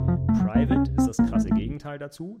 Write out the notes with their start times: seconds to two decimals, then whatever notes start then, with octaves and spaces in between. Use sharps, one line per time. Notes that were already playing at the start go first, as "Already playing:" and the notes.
Already playing: F#1 F2 C3
0.08 F3
0.29 A3
0.40 F#3
0.55 C#2 C3 A#3
0.71 C4
0.76 C#4
0.98 C4
1.19 A1 A2 A#3
1.35 A3
1.51 A3